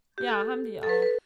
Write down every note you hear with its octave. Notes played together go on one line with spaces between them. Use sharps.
G4
A4
A4
B4
B4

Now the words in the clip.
Ja, haben die auch.